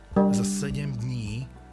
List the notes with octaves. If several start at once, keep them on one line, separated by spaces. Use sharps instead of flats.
G3